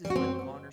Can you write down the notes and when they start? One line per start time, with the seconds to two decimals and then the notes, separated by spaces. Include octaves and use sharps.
0.05 G3
0.10 F#4
0.16 C4